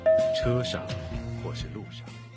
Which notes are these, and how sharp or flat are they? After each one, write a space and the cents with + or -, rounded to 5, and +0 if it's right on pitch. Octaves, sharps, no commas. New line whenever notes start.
D#5 +45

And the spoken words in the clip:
车上或是路上，